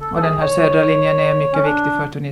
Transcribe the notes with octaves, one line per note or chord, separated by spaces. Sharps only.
A4
A4
G#4
C#5
C#4
D4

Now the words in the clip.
Och den här södra linjen är mycket viktig för